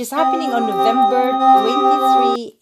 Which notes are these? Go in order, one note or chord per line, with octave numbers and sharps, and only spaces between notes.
C4 D#6
C4
G4
G4
C4
C4
C4
C4
C4 D#6
G4
G4
C4
C4
G4